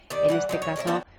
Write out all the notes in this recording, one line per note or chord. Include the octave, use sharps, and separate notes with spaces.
D#3 G4 D5
E3 G3 F#5
F#3 C4 D#4
C#5
C#4 A#4 D5 E5
B3 C4 D4 F#4